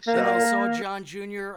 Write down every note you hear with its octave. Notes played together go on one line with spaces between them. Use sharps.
A#3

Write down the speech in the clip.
So and I saw John Jr.